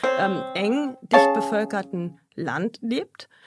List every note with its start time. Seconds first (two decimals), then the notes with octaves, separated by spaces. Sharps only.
0.03 C4 C5 C#5
1.13 C#4 G#4 C#5 F5 A5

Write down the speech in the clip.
ähm, eng dicht bevölkerten Land lebt